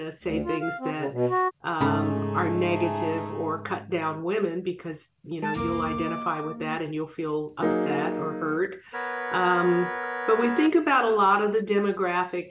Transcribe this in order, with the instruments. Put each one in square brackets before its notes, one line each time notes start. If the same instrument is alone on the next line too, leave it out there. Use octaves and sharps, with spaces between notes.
[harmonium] D2
F4
F5
C4
C#3
B2
F#4
[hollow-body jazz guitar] G#2 B5 [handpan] C#3 C#4 A4 [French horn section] A3 D#4 G#4
[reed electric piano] G#3 [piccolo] A5
[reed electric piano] C2 F2 A#4 [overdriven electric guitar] A#3 F5 [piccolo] D6
[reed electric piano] D#5
[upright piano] F#3 A#3 D#4 G#4
[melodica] B3 A#4 B4 C#5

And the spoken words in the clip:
to say things that um, are negative or cut down women because you know you'll identify with that and you'll feel upset or hurt. Um, but we think about a lot of the demographic